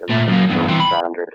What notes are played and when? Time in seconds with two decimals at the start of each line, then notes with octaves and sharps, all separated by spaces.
0.09 A#2 A3
0.28 F#2 A#3
0.49 E2 G2
0.68 E3 C4
0.80 B5